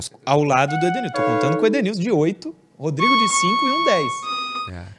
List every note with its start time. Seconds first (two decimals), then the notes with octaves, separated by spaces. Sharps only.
0.69 F#5
1.14 D#4 A4 B4 C#5 F5
3.00 C#6
3.32 C#6
4.24 D#6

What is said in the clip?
certeza. Ao lado do Edenilson. Tô contando com o Edenilson de 8, Rodrigo de 5 e um 10. É.